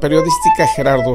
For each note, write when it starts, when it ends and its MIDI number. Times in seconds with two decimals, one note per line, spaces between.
0.09 0.21 72
0.26 0.40 83
0.41 0.52 81
0.53 0.68 81
0.74 0.84 76
0.89 1.04 76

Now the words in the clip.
Periodística Gerardo